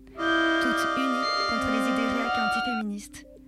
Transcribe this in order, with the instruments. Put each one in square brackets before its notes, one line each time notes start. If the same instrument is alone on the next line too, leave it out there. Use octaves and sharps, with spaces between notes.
[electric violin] E4 G6 [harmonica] D5 D#5 F5
[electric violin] C7
C4
F#5 F6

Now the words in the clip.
Toutes unies contre les idées réac et antiféministes,